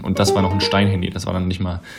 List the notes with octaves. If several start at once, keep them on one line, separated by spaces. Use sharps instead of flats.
C#5
G4
A4
D#4
A#4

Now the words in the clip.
Und das war noch ein Steinhandy. Das war dann nicht mal,